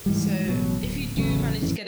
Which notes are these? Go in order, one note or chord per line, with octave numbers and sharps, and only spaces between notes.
G#2 E3 G3
A1 B2 F#3
D1
A1 C#3 F#3 A3
G#1 F2 E3 C#4